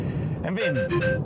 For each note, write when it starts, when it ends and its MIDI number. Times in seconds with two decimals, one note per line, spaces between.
0.60 0.73 72
0.74 0.88 72
0.89 0.98 65
1.01 1.15 72